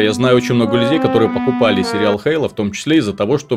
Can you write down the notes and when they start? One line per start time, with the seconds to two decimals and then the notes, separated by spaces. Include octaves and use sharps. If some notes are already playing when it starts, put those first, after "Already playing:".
Already playing: B3
0.63 C#4
0.93 C4
1.22 B3
1.83 A#3